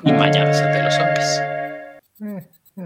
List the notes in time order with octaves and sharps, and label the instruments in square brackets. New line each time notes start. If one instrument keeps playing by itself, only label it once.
[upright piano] D3 [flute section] C#5 D#5 F5